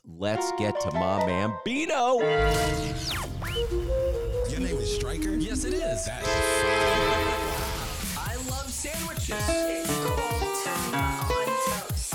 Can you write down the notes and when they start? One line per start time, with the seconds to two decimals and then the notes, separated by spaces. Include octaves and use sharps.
0.35 F4 F#4 A#4
0.75 D5 C6 C#6
0.94 A4 E5 A5
1.17 B4 D#5 A5 A#5
1.29 C5
2.19 D#3 A4 D#5 F5 G5 B5
3.55 A#4
3.70 F4
3.88 C5
4.14 A#4
4.33 B4
4.56 C4
4.70 G#4
5.16 D#4
5.49 C4
5.64 F#4
5.80 E5
6.22 E4 G#4 A4 C5
9.31 G#3
9.48 E4
9.89 D3
10.05 B4
10.17 A#4
10.41 G4
10.66 F3
10.93 C#3
11.30 B4
11.47 C5